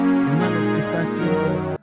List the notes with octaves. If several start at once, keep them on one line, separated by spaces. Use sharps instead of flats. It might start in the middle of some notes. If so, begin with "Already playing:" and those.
Already playing: C#3 F#3 A#3 C#4
A#2 G#3 D#4 G#4
F#2 D#3 F#3 A#4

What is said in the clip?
hermanos, está siendo